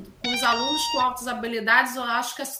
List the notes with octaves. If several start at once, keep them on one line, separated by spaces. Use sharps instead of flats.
F#5
G5
B5
A#5